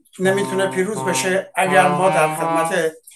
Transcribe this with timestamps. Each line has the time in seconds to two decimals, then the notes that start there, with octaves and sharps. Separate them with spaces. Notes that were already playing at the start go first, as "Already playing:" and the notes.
0.24 C3
0.95 C3
1.67 D3
2.02 D#3
2.38 E3